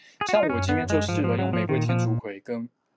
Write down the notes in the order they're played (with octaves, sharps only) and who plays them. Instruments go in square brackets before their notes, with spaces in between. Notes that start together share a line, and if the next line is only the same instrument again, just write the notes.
[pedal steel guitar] G#4
F#4
F4
D#4
[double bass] F#2 [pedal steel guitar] C#4
[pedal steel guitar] B3
[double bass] F#2
[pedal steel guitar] G#3
[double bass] G#2 [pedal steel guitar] F3
[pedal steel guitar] F3
F#3
F3
[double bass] A#2 [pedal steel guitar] D#3
[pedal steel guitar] F3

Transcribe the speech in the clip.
像我今天就试了用玫瑰天竺葵跟